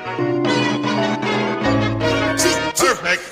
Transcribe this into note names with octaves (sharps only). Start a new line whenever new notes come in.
C3 D4 F4 F#4 C6
E4 G4 E5 A5
G1 A2 C#4 C5
C#6 F#6
G6 A6 C#7